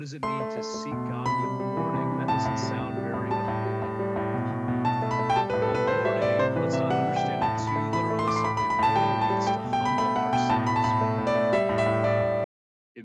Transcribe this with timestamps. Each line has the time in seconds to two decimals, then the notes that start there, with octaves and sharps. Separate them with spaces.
0.23 A3 C6
0.40 A3
0.57 A3
0.74 A3
0.91 B2
1.09 B2
1.26 C3 B5
1.43 G3
1.60 G3
1.77 E3
1.94 C3
2.11 C3
2.28 A2 A5
2.45 A2
2.62 G3
2.80 A2
2.97 G3
3.14 A2
3.31 G3 A5
3.48 A2
3.65 G3
3.82 A2
3.99 G3
4.16 A2
4.34 B2
4.50 B2
4.68 B2
4.85 B2 A5
5.02 A3
5.11 B5
5.19 A3
5.30 G5
5.36 G3 A5
5.50 B4
5.54 A2
5.62 A4
5.70 A2 B4
5.87 A2 C5
6.05 G3 E5
6.22 A2 D5
6.39 C3 C5
6.56 E3 B4
6.73 C3 E5
6.90 G3 F#5
7.08 C3
7.16 G5
7.24 C3
7.42 A2 A5
7.59 A2
7.67 B5
7.76 A3
7.93 E3 B5
8.10 A3
8.19 C6
8.27 A2 D6
8.36 C6
8.44 A2 B5
8.57 B5
8.61 A2
8.70 B5
8.79 A2 A5
8.96 G3 G5
9.13 G3
9.21 A5
9.30 G3
9.47 A3 G5
9.64 B2
9.73 G5
9.81 B2 B5
9.98 A3 B5
10.16 A3 F#5
10.33 B2 G5
10.50 A2 A5
10.67 A2 B5
10.76 A5
10.84 A2 B5
11.01 A3
11.18 A2
11.27 D5
11.35 A3
11.53 G3 E5
11.69 A2
11.78 E5
11.87 A2
12.04 A2 D5
12.21 A2